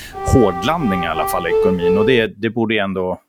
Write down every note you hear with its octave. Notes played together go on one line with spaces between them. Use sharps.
G4
G4
G4
A4
A4